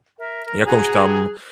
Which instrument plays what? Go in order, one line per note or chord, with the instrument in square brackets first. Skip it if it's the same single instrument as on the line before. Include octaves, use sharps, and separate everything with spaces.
[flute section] A#4 E5
A#4
[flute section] F#4 G#5 A#5 [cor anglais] G#4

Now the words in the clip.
jakąś tam